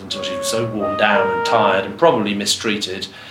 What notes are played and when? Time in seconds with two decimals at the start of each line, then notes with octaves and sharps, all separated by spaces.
0.12 C#5
0.81 D#5
1.15 A#4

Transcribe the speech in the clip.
until she was so worn down and tired and probably mistreated